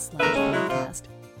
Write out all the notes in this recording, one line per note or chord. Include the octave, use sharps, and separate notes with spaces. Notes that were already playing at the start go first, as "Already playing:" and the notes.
E2 D3 A3 A#4 B4 E5
D#2 D#3 G#3 A3 C#4
F#3 G#3 E4
C3 F4